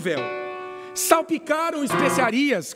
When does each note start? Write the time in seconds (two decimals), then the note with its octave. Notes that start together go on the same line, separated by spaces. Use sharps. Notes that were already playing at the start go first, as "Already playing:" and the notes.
0.17 D4 F#4
1.90 E2 B2 E3 F3 F4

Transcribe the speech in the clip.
véu salpicaram especiarias,